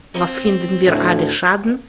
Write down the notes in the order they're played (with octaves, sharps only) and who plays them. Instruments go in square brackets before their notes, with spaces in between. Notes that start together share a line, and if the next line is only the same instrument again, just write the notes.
[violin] C4
[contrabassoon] D2 [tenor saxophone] A2